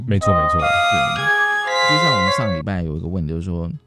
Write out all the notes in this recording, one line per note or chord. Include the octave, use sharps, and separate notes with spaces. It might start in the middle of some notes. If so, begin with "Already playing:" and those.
C4 D#5
F5 D6 D#6
G#4 G#6
C5 F5 B6
C#5